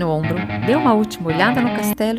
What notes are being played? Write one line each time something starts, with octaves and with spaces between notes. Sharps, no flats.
A2
G#2
G#2
B2
D3
C#3
D3
C#3
G#3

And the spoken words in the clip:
no ombro, deu uma última olhada no castelo